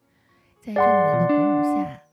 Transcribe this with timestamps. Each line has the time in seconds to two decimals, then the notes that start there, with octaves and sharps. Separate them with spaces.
0.76 G2 G#4 D5 F#5 C6
1.12 B2 E3 F3
1.29 D4